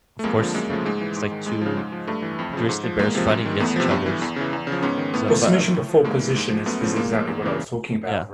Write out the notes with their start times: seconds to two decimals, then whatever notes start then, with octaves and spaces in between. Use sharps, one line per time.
0.19 A3
0.24 F2 G#3 A#3
0.39 D3 F3
0.54 F#2 G#3 A#3
0.70 C#3 F3 A3
0.85 G#2 G#3
1.01 E3
1.16 G#2
1.32 D#3
1.46 F2 G#3
1.61 C#3 F3
1.77 G#2
1.92 F3
2.07 G2 A3
2.22 E3
2.39 F2
2.53 C#3 F3
2.69 G#2
2.83 F3
2.99 E2 G#3 A#3
3.15 C3 F3
3.30 F#2
3.45 D#3
3.60 E2 A3 B3
3.76 C3 F3
3.91 G2
4.06 E3
4.22 E2
4.36 C#3 E3
4.53 E2
4.67 C#3
4.72 F3
4.82 G#2 B3 C#4
4.97 D#3
5.13 A2 A3 B3
5.28 F3 A3
5.43 F#2
5.59 D#3
5.74 A2
5.89 F3
6.04 G2 G#3 A#3
6.20 E3
6.36 G#2
6.50 F3
6.66 F#2 A3 B3
6.81 C#3 F3
6.96 A#2 G#3 A#3
7.12 F3
7.27 E2
7.43 C#3 E3